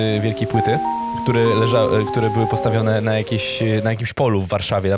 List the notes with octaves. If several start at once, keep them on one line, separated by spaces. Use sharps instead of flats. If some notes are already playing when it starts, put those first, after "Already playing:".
Already playing: E5
C#4
G4
G4
E4 G5
A#3
A#3 A#5
A#3
A#3
G4
C4 C6
G4
C4
G4
C4 G#5
G4 G#5
G4 G5
C4 C#5
A#3 A#4
E4
G4
A#3
G4 C5
A#3
A#3 C#5
G4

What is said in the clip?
e, wielkiej płyty, które, leża, e, które były postawione na, jakieś, e, na jakimś polu w Warszawie na